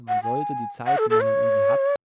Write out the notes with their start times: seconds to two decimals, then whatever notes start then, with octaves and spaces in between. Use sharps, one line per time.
0.08 F#5
0.23 G#5
0.86 F#5
0.98 A4
1.10 A4
1.22 C#5